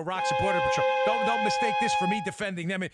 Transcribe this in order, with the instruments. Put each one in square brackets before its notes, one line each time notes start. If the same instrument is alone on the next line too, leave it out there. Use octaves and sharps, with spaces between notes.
[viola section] C5 [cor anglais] G#5